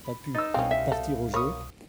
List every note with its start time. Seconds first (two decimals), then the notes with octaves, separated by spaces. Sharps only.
0.04 B5
0.35 D#4 E6 A6
0.54 C2 B2 C4 C#4 F5
0.71 E5
0.92 A4
1.34 A#4 C#5 B5 C#6 D#6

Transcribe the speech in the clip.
pas pu partir au jeu,